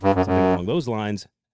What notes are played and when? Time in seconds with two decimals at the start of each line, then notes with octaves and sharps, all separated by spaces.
0.03 G2
0.15 F#2
0.26 F#2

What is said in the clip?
something along those lines,